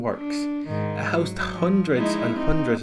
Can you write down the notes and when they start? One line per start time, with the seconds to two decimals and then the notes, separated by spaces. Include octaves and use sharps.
0.15 D4
0.68 G#2 D#3
1.10 F#3
1.56 F3
1.96 G#3 D#4 E4
2.34 C4 D#4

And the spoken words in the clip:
Works. It housed hundreds and hundreds